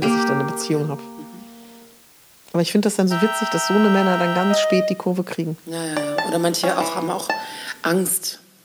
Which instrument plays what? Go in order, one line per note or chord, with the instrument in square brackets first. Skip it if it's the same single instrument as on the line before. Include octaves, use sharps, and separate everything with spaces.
[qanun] A#3 G4
[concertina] E5 G5 A#5
[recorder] D#5
[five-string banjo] D5
A5
C#4
E3
A5